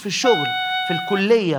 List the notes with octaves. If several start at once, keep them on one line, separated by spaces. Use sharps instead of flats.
F#5